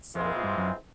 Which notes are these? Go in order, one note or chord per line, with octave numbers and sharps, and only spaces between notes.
F2 G#2 E3 G#3 C4 F4
G2
F#2